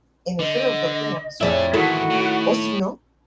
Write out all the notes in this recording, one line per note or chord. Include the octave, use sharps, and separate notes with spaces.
D3 D#5
F2 E4 G#4 D5 E5 A5
G#2 D#3 E3 E4 F#4 A4
A2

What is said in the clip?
En eso el autor tenía razón. O si no,